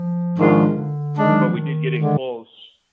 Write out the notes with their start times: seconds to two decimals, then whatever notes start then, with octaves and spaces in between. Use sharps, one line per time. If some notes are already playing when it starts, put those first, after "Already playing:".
Already playing: F3
0.38 G#2 D#3 G#3 D4 F4
0.77 D3
1.16 D#3 G#3 D4
1.30 F#3
1.43 F3
1.56 D#3
1.97 D3 G#3